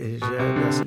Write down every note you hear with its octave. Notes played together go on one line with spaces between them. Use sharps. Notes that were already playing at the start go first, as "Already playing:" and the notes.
B2
C3
D3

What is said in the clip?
že já jsem